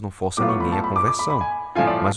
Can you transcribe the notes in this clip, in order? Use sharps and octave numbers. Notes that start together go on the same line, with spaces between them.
A2 F#3 B3 F4 D6
C#6
B5
A5
B5
D6
D6
B5
B5
G#5
A2 F3 A3 F4 G#5
D5